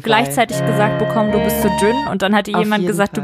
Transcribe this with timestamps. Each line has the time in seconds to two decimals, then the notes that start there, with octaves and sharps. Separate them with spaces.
0.50 C#3 F3 D#5
1.28 D2 A#3
1.65 A#5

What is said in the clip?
gleichzeitig gesagt bekommen, du bist zu dünn und dann hat dir jemand gesagt, Fall.